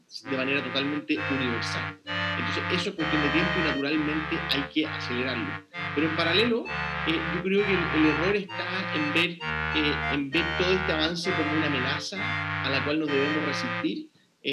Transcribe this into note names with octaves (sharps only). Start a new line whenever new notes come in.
A2 F3
G2 D#3 C5
G2 F3 D5
D2 D3 F3 D#5
D2 D3 F3
G2 D#3
G2 D3 F3 F5
G5
D2 D3 F3 A5
D2 C3 D#3 G5
A5
A2 F3 A#5
A5
D#2 D#3 A#5
A5
F5
D#2 D#3 D#5
G2 D3 F3 F5
G2 D#3 F5
A2 F3 D#5